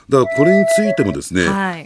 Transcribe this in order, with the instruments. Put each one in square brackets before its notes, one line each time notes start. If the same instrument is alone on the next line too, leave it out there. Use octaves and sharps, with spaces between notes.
[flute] E5
C#5
E5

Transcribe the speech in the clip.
だからこれについてもですね、はい。